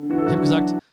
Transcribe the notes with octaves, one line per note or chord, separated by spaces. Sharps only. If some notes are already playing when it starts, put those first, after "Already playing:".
Already playing: D3
E3 F#4
A4
F#3 F#4
D4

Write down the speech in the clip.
Ich habe gesagt,